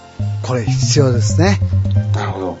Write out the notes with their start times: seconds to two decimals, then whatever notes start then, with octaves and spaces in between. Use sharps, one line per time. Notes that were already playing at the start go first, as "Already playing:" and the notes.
0.20 G#2
0.67 C3
0.83 A#2
0.98 A2
1.14 G#2
1.30 G2
1.46 G2
1.62 F#2
1.73 G2
1.85 G2
1.96 G#2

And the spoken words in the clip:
これ必要ですね。なるほど。